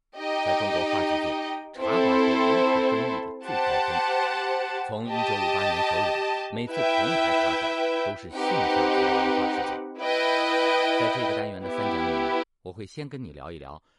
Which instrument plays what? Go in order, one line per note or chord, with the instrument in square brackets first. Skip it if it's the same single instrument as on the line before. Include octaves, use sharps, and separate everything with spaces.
[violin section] D#4 G4 D#5 G5
C4 E4 A4 C5
G4 C5 F#5 A5
G4 D#5 A5
E4 B4 E5 G5
C4 D#4 G4 B4 F#5
E4 B4 D#5 G5
B3 E4 G4